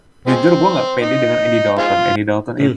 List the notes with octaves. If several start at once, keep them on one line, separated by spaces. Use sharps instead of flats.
F3 G#3 C4
D#4
G#3 C4 F4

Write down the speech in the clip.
jujur gue nggak pede dengan Andy Dalton. Andy Dalton Hmm.